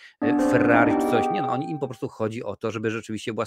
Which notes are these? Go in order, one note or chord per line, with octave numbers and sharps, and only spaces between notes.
B3 D4 D5
C4 G#4 C5
B3 D4 D5
D#4 E4 D#5
B3 G4 G5
G#4
G5